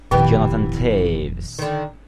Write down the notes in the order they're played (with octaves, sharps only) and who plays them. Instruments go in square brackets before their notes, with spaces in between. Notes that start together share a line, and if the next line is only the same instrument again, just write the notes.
[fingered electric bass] F1 F2 [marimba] A#2 D#3 [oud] E3 B3 G4
[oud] D3 D#3